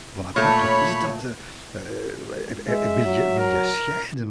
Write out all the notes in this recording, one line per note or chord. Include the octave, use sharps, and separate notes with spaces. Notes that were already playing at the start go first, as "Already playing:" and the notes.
A#2 A3 C#5 B5
G#3 E5
F#3
A#4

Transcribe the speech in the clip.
Bonaparte, wat is dat? Uh, uh, wil, je, wil je scheiden?